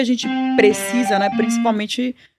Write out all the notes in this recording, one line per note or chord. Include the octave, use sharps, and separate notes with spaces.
C4
G3
G5
A#3